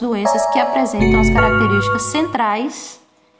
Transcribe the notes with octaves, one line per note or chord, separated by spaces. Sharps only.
C#5 D5 E5 G#5 A#5
G1 C3 A3 F#4 C#7
G#2 F#4 B4 C#6 F6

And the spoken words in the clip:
doenças que apresentam as características centrais